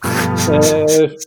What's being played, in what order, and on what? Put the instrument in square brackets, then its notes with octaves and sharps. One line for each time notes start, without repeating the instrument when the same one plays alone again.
[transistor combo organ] G2 B2 F3 A3